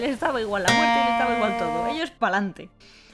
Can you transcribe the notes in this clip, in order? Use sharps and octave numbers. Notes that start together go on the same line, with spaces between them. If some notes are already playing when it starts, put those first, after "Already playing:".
A#3